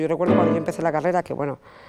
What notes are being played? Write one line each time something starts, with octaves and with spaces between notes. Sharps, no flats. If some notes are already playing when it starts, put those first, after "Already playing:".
A2 G#3 B3 D4